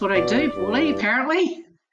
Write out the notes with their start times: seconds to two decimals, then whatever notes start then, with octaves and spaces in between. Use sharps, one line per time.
0.15 B2 D5
0.55 G2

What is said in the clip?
what I do, Paulie, apparently.